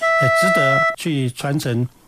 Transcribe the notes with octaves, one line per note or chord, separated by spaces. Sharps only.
E5